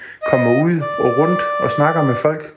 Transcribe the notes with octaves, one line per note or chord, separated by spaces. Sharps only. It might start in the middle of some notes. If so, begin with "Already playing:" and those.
D#5
D5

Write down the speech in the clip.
kommer ud og rundt og snakker med folk.